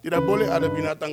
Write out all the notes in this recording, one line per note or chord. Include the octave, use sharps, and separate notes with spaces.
D2 C#3 E3 B4
G2 D#3 B4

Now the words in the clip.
tidak boleh ada binatang